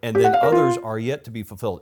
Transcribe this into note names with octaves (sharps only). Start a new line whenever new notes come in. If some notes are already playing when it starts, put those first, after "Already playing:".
G4
F#5
F5
A#4
F4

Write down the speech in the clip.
and then others are yet to be fulfilled.